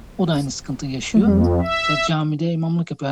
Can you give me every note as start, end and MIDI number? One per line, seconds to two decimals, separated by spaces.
1.21 1.60 41
1.61 2.07 76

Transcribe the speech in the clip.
O da aynı sıkıntıyı Hı yaşıyor. hı. Mesela camide imamlık yapıyor.